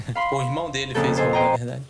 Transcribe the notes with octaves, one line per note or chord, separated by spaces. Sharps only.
F5 B5 C6
F2 A#2 C#3 A4 G6
A4 C5 D#5 G#5
C5 D#5 G5 G#5 A#5